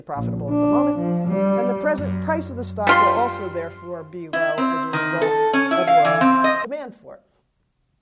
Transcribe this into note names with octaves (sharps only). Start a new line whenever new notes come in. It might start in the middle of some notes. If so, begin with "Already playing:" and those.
A#1
D4
F3
G3
F#2
G3 F4 C6
E4
C4
D#3
A4
C#4
E4
F5
E3
C4
D#5